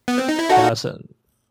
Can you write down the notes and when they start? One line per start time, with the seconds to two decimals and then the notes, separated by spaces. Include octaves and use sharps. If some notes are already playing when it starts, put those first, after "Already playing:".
0.08 B3
0.18 C4
0.29 D#4
0.39 E4
0.49 D#4 F#4 A4 D#5 F#5